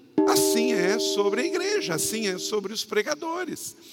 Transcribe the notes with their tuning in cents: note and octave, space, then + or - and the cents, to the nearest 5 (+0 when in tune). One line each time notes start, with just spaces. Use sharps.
D#4 +0 G4 +0 D#5 +0